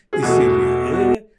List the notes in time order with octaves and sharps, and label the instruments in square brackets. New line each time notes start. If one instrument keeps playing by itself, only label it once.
[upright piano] G#4
E2 B2 A3 F#4
F#4